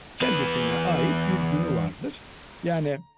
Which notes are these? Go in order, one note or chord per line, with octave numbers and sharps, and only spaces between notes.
E2 B4